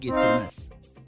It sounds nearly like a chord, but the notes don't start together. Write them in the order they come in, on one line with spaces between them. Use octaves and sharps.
C4 D#4 F5 C5